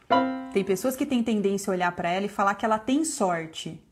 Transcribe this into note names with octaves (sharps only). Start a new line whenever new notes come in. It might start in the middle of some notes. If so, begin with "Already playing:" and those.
C4 F5 B5